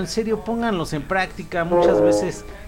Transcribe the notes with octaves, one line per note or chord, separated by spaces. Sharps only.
F3
E2
G#2